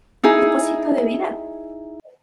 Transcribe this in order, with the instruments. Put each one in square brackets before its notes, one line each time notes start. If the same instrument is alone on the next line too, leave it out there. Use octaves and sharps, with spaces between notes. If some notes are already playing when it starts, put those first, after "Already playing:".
[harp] D#4 E4 G#4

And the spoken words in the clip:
tu propósito de vida,